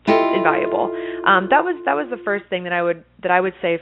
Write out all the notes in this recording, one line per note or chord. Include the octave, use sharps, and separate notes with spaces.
E4 F4 G4 A4 D#5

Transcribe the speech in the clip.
invaluable. Um, that was that was the first thing that I would that I would say